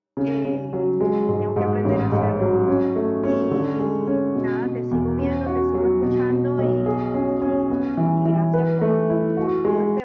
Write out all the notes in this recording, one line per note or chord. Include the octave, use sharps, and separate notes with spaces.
C#3
C#3
F#3
G#3
G#2
G#2
A1
G#2
F#3
C#4
A3
C#4
D3
G#3
C#4
B2
B2
E2
C#4
F#4
F#3
B2
B2
B1
G#4
C#4
C#4
B3
E3
E3
B4
A3
E4
F#4
G#3